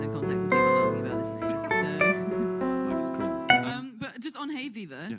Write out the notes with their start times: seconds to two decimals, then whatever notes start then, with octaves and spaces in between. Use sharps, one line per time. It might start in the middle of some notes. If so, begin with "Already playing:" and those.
Already playing: A2
0.22 F#3
0.51 B3 C5
0.81 A2
1.11 E4
1.42 E4
1.71 F#3 A4
2.01 F#3 D5
2.31 F#3
2.61 C4
2.91 E4
3.20 E4
3.50 B2 F#5